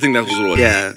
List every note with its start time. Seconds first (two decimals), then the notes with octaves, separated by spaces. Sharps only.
0.03 A#5
0.30 A5 F6 D7
0.56 F2 C7 E7 F7